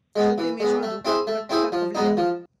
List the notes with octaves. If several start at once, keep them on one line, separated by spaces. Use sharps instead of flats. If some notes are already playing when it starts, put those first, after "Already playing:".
G#3 B3
E3
G#3 B3
A3
C4 E4 G#4 C5
A3
C4 E4 G#4 C5
F3
G#3 B3 D#4
F3